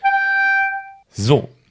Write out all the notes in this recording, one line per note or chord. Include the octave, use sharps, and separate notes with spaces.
G5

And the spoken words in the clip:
So,